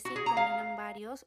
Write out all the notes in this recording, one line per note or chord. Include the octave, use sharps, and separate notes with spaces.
F#4
G#4
A#5
F5